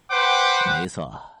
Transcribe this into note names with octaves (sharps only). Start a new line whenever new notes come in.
B4 C5 F#5 G5 D6